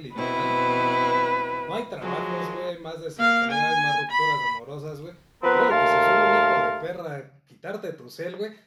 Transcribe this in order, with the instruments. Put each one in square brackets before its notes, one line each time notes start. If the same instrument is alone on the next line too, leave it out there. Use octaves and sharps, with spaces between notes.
[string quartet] B2 C4 E4 [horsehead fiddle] B4
[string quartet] F3 F#3 G#3
[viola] A#3 F5
G#5
B5
[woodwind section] F3 B3 C4 A#4 B4
D#2 A3 A#4 F5 A5 C6